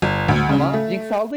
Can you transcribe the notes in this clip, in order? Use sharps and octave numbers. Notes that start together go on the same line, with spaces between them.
G1
D2
C#3
A3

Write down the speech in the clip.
Hı hı. Ama Jinx aldı